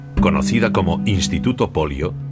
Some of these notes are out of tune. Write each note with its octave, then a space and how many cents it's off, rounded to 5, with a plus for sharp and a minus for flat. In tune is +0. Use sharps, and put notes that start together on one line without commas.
D#3 +0 G3 +0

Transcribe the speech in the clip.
conocida como Instituto Polio,